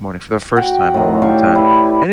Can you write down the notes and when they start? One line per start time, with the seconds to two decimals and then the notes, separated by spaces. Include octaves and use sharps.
0.56 F#4 F#5 G5
0.94 A2 D#3
1.22 D4 G4 F5 C#6
1.55 E4 B4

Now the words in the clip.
morning for the first time in a long time. And